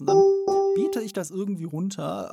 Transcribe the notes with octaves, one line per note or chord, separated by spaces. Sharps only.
G4
G4